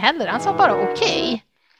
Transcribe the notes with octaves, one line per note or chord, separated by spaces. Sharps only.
G#2 B2 E3
D3 F#4 A#4
D#2 C#3 C4 E4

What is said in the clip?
heller. Han sa bara okej. Okay.